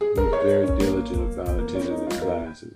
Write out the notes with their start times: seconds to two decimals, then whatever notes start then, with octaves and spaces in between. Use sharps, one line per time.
0.01 G#4
0.18 A#4
0.33 C#5
0.64 C#4
0.81 A#3
1.58 A#3
1.75 C#4
1.90 D#4
2.07 F4
2.22 A#4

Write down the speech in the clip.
He was very diligent about attending his classes